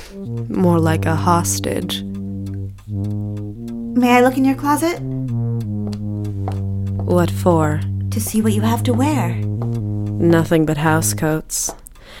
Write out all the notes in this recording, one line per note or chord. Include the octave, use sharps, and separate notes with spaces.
G3
A#2
G#2
G2
G#2
G2
G#2
A#2
C3
A#2
G#2
G#2
G2
G#2
G#2
A#2
G#2
A#2
G#2
G#2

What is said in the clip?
More like a hostage. May I look in your closet? What for? To see what you have to wear. Nothing but housecoats.